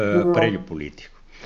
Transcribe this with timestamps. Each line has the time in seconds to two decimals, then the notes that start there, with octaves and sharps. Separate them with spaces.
0.11 F3
0.23 F3
0.34 E3